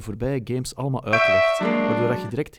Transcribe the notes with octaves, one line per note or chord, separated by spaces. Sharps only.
E5 C#6 G6 D7
F#3 G#3 A#3 D4